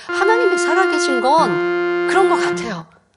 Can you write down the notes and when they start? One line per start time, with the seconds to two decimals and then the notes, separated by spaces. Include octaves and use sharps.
0.09 F4
1.38 F3